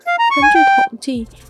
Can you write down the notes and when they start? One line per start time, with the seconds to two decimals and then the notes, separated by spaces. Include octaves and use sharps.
0.07 F5
0.19 A#5
0.31 C#6
0.43 G#5
0.55 G5